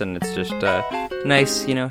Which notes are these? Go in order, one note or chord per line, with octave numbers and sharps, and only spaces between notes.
F#3 A4
G#3 C5
B4 D#5 E5 F#5 A5 B5
C4 E4 F#4 G#4 F5 A5
F#4 C5
G#3 C4 C#4 D#4 G4 G#4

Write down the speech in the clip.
and it's just uh, nice, you know,